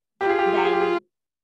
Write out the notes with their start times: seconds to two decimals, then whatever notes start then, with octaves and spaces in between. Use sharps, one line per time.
0.21 F4 G4
0.29 G#4
0.39 G4
0.47 G#4
0.55 G4
0.64 G#4
0.73 G4
0.81 G#4